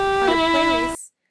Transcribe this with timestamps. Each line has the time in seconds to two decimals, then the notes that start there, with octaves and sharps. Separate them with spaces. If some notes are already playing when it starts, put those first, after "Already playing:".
Already playing: G4
0.28 E4